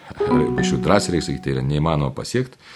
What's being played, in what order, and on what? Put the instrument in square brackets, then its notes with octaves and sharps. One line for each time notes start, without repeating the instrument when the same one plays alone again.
[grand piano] G#4
[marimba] B3 [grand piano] F#4
[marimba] F#3